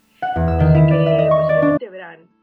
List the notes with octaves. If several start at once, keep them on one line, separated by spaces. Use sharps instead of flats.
F#5
E2
E6
D#3
E4
D5
E5
D#5
C#6
D5
D4